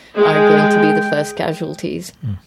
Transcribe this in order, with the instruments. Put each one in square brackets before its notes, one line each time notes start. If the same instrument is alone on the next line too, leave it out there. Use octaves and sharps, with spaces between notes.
[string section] G#3 [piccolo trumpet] G5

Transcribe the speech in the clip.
are going to be the first casualties